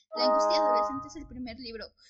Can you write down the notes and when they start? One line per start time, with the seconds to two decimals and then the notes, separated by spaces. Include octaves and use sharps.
0.13 G#3 D#4 G#4 D#5